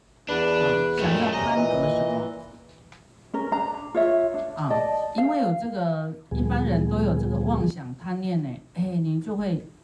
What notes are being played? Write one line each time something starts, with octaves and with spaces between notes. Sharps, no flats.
E2 D4 B4
F#2 A#2 D#3 A3 C#4
C3 C#4 D#5 A#5
A#2 E3
C#4 A#4
D4 A#5
F4 C#5 E5
D4
D5 D#5 A5
F5
D2 A#2 F3 G3 B3 G#4